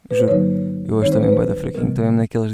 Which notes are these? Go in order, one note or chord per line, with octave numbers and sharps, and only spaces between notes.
B4
C5
G2 D3 F#3 A#3 D#4 C#5
D#3 G3 C4 D#4 C#5
C5
B4
C5
C3 E3 G3 B3 A#4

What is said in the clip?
juro. Eu hoje estou mesmo bem da fraquinho. Estou mesmo naqueles